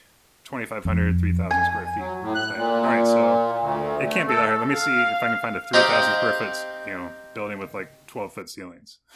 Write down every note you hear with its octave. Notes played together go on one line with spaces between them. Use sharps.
F2
G#5
F#3
A2
F#6
A#2
D2
A3
A4
F5
C4 D#4 G4 F5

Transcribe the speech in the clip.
2,500, 3,000 square feet. It's like, all right, so it can't be that hard. Let me see if I can find a 3,000 square foot, you know, building with like 12 foot ceilings.